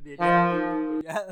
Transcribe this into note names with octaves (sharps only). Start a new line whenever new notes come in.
F3 A#4
D#4